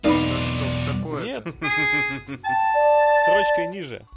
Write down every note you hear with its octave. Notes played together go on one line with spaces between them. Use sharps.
B1 E2 B3 C4 D#4 F4 B4 D5
G#4
G5 A5
D5